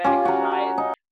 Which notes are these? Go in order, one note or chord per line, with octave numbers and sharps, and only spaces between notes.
C#4 F4 G4
F#4 A#5
D#4